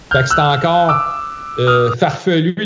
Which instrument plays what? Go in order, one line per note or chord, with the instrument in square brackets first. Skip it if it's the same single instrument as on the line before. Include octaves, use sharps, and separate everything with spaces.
[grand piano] F6 G6
E6 F#6
D6 E6
D#6 F6